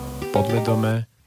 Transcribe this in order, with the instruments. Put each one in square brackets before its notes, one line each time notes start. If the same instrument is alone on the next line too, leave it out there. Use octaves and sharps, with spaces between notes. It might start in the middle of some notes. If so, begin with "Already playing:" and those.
Already playing: [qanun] B3
G4
[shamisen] C#4
[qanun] G4
[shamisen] D#4
D4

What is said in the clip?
podvedome,